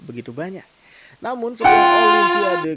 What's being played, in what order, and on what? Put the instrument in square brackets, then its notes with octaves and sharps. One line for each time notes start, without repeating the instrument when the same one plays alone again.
[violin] F4 [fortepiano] F#5 G5